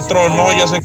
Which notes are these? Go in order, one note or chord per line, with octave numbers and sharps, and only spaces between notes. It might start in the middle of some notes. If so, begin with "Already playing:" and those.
Already playing: B3 D#4 A4
G#3 C4 D#4